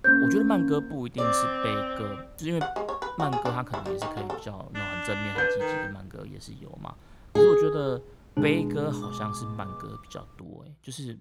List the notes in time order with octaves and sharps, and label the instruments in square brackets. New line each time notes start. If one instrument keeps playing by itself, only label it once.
[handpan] A#3 C5 [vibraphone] C#4 [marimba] G6
[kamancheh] C4 [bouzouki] D5
[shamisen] F#5
G#3
C#5
B4
F#4
G#4
D4
E4
G3
D#3
F#3
A4
[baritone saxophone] D4
[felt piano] B4 G6
[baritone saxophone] D#3
[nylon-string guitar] G#4
[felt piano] B2 G#3 [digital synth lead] D4
[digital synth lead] D6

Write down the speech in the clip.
我觉得慢歌不一定是悲歌，就是因为慢歌它可能也是可以比较那种很正面、很积极的慢歌也是有嘛。可是我觉得悲歌好像是慢歌比较多，哎，就是